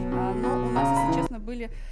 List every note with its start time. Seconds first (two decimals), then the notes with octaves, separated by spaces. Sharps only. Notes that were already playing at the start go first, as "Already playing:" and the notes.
Already playing: B2 F#3
0.12 B2
0.43 B2
0.76 C#3 A#5
0.97 B5
1.08 E3